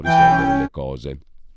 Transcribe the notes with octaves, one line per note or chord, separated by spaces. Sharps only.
E3 G5
C#4